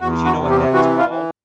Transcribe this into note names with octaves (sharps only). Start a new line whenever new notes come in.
E2 F#4
F#4
C3
G4
E3 F#4
F4
E3